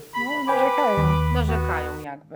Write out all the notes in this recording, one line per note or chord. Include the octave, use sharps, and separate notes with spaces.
B5
B4 C5 G5 G#5 B5 D6
D#2
B3 F#4